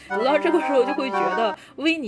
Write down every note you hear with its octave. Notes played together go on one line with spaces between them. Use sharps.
G3 F#5
E5
G3 F5
D#4 F5
C4 G5
G3
G#5
G3
F#4 G5
D#4 F#5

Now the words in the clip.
读到这个时候，就会觉得威尼。